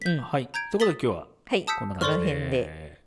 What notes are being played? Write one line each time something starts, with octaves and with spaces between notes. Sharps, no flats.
G6 B6
A#5 G6 G#6 D7
D#6 A6 B6 F#7 G7
A5 D#6 E6 G6 B6 C#7
A4 C5 D5 C6 C#6 F6